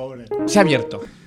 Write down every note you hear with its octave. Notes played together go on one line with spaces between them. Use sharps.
G#4
D#4
E4
D#4
A#4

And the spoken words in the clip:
se ha abierto.